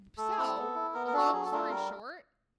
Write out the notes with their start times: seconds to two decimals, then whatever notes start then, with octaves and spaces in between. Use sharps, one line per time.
0.18 A3 A4
0.37 C4 E4
0.56 B3
0.75 E4
0.94 B3 A#4
1.07 A#4
1.13 D4 F#4 A4
1.33 F#3 G#4
1.46 A4
1.52 A3 D4 F4 A#4
1.58 A4
1.70 G3 A#4